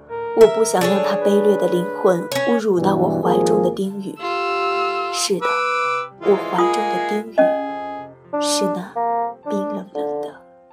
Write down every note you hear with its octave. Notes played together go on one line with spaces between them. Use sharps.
A#4
E5
D4 G#4 A4 C#5
B4
C#4 C#5
G2 B2 E3
G#1 F3 A#3 G#4
F4 G4 E6
B4 D6 E6
E3 G#3 F4
G#3 A#3 F4 G#4 D#6
C#4 G#4 D#5
D4
A#3
D4
D3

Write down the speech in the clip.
我不想让他卑劣的灵魂侮辱到我怀中的丁宇。是的，我怀中的丁宇，是那冰冷冷的